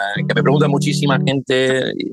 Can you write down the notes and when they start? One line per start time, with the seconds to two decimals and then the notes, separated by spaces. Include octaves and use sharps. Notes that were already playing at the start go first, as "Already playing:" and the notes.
0.16 D3 F#3
0.36 D3 F#3
1.10 D3 F#3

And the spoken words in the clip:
que me pregunta muchísima gente,